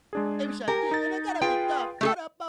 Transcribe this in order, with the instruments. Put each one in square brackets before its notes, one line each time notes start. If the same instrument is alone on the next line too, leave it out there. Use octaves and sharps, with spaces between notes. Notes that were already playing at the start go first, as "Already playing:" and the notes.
[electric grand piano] G#3 D4 G#4
[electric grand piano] G4 G#5 A#5 [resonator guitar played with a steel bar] A#4
[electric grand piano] D#4 A6
[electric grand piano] F4 G#4 B4 [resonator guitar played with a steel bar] G5
[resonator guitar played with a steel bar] A3 G#4 A4